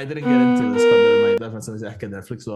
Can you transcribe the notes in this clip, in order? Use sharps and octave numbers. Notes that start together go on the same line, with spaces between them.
B3
A#4